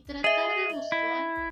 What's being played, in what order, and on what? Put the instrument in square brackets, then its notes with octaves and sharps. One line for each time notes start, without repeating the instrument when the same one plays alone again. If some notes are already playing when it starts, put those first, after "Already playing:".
[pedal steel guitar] G#4 [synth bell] D#5 E5
[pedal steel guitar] E4